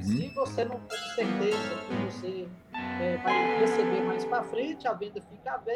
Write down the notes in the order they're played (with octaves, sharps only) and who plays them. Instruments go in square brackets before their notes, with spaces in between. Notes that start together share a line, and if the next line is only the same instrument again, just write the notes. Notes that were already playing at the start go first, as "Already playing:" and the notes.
[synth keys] E7
G#2
F5 E6 F#6 G#6
E3 F3 G3 A#3 B3
G#2 A4 C5 C#5 E5 F6
A2 G3 G#3 B3
[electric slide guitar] F#2 A5 [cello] B3
[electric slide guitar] C#4 G4 B4 [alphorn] A4 [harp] G#5 C6